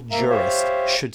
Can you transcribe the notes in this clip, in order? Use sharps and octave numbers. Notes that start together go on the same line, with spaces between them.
C3 A#3 A#4 E5 F5 A#5
G4 C5 C#5 E5 F5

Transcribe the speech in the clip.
jurist, should